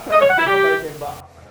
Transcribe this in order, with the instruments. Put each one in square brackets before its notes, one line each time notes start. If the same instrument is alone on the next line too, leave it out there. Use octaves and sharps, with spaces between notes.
[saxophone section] D#5
C#5
F#5
E4
G4